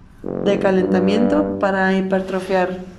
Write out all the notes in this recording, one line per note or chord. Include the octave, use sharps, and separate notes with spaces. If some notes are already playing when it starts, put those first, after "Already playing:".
F#1
G2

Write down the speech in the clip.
de calentamiento para hipertrofiar